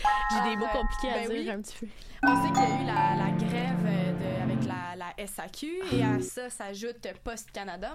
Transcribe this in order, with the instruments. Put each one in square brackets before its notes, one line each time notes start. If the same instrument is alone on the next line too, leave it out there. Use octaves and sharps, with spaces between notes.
[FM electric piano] G#5 C6 E6 A#6
[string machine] A2 D3 F3 [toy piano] C#4 B5
[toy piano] G5 D#6
A5
[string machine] D#2 A2 C3
[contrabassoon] F#2 [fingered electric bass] B2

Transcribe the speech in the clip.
J'ai des mots euh, compliqués à ben dire oui. un petit peu. On sait qu'il y a eu la, la grève euh, de, avec la, la SAQ et à ça s'ajoute Post Canada.